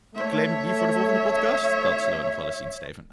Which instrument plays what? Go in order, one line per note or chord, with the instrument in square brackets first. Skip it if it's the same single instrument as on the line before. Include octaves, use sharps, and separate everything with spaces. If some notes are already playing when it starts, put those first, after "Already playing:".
[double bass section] A3 [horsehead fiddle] C#5 E5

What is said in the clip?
claim ik die voor de volgende podcast. Dat zullen we nog wel eens zien, Steven.